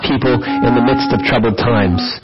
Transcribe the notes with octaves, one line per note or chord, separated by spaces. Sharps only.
D4
C#4
C#4
C4
B3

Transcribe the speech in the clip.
people in the midst of troubled times.